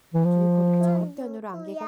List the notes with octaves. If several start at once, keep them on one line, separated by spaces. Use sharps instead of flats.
E3
F3